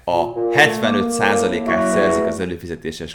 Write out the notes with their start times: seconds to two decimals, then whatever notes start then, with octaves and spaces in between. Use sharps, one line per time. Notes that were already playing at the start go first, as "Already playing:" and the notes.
0.11 A#2
0.33 A#2
0.55 A3
0.78 A#3
1.00 A#3
1.22 A2
1.45 A#3
1.67 F#3 E4 F#4
1.90 E2
2.12 A3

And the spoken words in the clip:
a 75%-át szerzik az előfizetéses